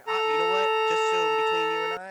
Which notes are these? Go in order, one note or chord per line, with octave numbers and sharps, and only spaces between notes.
A4 A#5